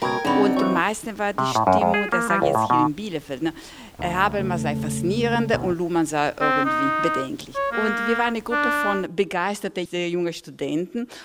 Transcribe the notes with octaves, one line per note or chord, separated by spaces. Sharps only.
C#2 B2 A#4 G5 A#5 G#6
C#3 C4 D4 D#4 B4 D5 F#5
E3 F#3 C#6
C3
A2
F#2
F2
G#4
A#3
G3
C#2
A2
B2
D1 D2
E1 C#3 A3
G#1 D2 B2
C4
D#4
C#5
A#3
D4